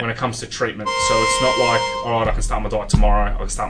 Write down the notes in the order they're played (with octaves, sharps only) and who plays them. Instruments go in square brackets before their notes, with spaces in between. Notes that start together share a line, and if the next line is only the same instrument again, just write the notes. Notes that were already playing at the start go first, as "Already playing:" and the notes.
[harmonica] A#4 C5 C6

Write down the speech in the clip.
when it comes to treatment. So it's not like, all right, I can start my diet tomorrow, I can start